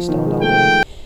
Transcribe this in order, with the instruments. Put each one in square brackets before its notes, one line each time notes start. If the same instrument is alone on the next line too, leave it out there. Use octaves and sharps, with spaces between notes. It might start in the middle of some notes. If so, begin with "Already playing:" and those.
Already playing: [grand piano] F3
D#3
G#3
[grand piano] A3 [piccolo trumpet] G5